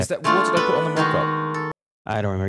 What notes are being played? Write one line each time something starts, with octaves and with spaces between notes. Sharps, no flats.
G#3 A3 C4 D4 F4
B3 B4 E5 A5 B5
D#3 G#3 D#4 F#4
A4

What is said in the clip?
Is that what did I put on the mock-up? I don't remember.